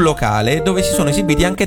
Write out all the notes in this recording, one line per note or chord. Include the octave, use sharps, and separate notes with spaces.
F5
F5
G4
A#4
D5
D4
D4
A4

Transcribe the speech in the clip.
locale dove si sono esibiti anche